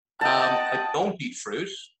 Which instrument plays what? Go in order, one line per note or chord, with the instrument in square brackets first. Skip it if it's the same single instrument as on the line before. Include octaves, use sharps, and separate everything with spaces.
[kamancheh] D#5 F#5 [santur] G5 A5